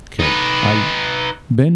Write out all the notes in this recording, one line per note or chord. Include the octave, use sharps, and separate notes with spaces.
D#4 B4